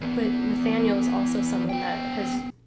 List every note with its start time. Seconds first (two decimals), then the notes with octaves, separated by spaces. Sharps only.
0.01 E2 B3
1.70 B3 G5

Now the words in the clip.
But Nathaniel is also someone that has